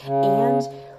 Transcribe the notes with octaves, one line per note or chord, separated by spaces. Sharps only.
C#3